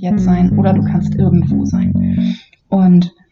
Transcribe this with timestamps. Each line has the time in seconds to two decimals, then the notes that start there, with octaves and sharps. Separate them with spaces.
0.11 G#3
0.17 A#1 F#3
0.51 G#2 D#3 G#3
0.84 F#1
1.18 F#2 C#3
1.50 F#1 G#3 C#4
1.64 G#3
1.73 F#3 A#3
1.84 F#2 C#3
1.95 F#3 A#3
2.17 F#3 A#3